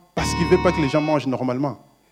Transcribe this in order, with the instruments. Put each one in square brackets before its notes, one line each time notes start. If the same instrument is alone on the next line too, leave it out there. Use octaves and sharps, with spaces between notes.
[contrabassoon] E1 [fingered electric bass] D2 A2 [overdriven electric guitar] F#4 [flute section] A#5 C6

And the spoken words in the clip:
Parce qu'il ne veut pas que les gens mangent normalement.